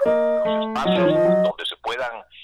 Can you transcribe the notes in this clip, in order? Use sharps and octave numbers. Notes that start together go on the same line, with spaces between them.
C#5
A#3 D#5
A3
F#3 D#5
F3 C#5
D#3
F3 D#5
F#3